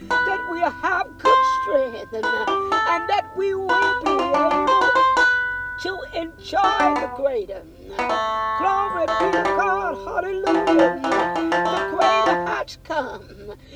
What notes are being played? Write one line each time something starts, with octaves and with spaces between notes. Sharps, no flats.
B4
C5
B4
G4
A4
B4
B4
G4
F4
D4
D4
C5
B4
C5
B4
A4
D4
B3
B3
A3
A3
F3
F3
G3
E3
F3
E3
F3
E3
G3
F3
E3
F3
A3
G3
A3
F3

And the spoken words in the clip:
that we'll have good strength, and that we will be able to enjoy the greater. Glory be to God. Hallelujah. The greater has come